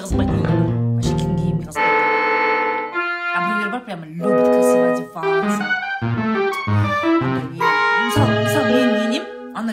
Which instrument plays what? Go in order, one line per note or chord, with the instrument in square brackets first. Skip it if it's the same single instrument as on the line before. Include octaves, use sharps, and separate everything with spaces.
[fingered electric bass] C#2 G2 C4
D1 D#2 G#2
A#2 E3 F3
A#2
D#1 D#2 F3
[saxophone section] G#2 D3 B3 A4
F4
[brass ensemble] B3 G#4 B4 D#5
[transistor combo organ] G4
G#3
F#5
G5
A#2
A3
G4
C#6
G#2
D5
E4
C3
[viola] G#4 [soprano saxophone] A#4 [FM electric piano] B5 C6 C#7
[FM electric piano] A2 C3 [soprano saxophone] D#5
[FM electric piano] B3